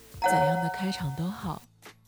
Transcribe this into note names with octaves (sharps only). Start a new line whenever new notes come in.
C#5 F#5 A#5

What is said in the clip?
怎样的开场都好，